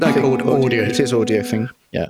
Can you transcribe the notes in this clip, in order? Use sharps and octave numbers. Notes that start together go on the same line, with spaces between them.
G#3 A#3 B3 C#4 F#4 G#4